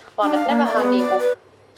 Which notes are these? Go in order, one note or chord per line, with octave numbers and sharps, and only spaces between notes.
D4
F5
A#3
D5
B3
D5
B4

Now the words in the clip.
vaan että ne vähän niin kuin